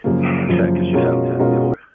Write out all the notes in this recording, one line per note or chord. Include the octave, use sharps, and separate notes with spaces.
F#2 C#3 F3 A#3
F#2 C#3 F3 A#3
B2 G#3 C#4 F4 A#4
B2 G#3 C#4 F4 A#4